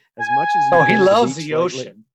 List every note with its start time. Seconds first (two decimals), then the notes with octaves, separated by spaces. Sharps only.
0.20 G#5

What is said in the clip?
As much as oh, you've he loves beach the lately- ocean.